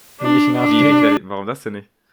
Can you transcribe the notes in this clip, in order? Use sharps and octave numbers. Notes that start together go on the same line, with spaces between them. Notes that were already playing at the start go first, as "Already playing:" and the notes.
D4
D4